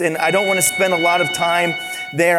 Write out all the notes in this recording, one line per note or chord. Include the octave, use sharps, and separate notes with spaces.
F#5 C#7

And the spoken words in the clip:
And I don't want to spend a lot of time there.